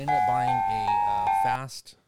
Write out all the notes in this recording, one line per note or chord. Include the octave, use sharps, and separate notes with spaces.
F#5 G#5
G5 A5
G#5 A#5
G5 A5